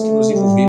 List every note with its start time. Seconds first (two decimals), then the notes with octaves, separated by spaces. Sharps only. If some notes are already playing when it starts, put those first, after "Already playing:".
Already playing: A3
0.33 G3